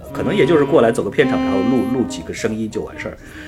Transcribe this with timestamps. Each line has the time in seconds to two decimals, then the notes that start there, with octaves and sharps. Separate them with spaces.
0.11 C#3
1.22 C4